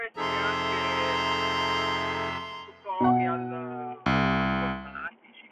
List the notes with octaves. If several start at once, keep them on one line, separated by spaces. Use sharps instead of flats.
F2 C3 D#4 G#4 A4 E5 A#5 C6
B2 F#5
C2